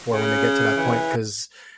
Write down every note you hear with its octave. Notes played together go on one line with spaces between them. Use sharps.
C#3
E3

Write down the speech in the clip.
for when they get to that point because